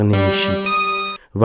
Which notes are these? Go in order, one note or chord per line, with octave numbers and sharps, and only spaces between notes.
G3
D#6